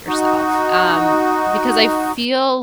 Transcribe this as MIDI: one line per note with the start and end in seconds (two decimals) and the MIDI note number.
0.07 2.12 63
0.07 2.12 66